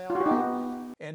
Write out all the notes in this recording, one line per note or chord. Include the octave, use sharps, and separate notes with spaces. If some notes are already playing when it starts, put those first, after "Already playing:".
F4
F#4
G4
D#4
B3